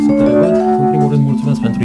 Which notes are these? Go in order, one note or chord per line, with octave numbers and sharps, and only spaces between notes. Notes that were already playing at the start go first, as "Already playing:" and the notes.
Already playing: A3 D4
C#5
F#4 D5
E5
A3 F#5
A3
B3
G3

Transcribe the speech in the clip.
să te revăd. În primul rând, mulțumesc pentru